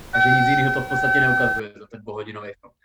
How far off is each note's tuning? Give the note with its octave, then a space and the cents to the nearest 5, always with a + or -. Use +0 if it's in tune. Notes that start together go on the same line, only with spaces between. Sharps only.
G5 -45
G5 -40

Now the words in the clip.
a že nic jiného to v podstatě neukazuje za ten dvouhodinový film.